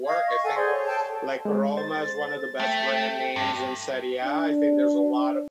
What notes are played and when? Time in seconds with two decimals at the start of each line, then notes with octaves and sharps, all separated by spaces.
0.06 D#5 F5 G#6
0.28 C#6
0.43 A4 F#5 G#5
0.56 G#4 C5 D5 C6
0.71 C#5
0.86 A4 G5 A5
1.45 G#3
1.77 C5 A6
2.60 A3 G5
3.36 G2
4.24 D4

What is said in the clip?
work. I think like Roma is one of the best brand names in Serie A. I think there's a lot of